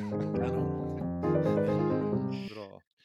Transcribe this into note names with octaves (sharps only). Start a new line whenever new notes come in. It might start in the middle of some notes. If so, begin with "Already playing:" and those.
Already playing: G#2
D#3 G#4 C5
G#4
F2 G4 B4
D3
F2
F2
D#3 F4 G#4
B4 D5
G#2 G#4 C5
B4 D5
D#3 G#4 C5
F4 G#4
G#2 G#3 C4
G#3
C3 G3